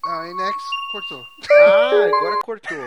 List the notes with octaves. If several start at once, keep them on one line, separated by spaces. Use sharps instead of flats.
C#6
F7
D5
G#4
C6